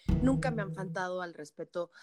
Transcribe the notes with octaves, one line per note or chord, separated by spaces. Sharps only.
D#3 E3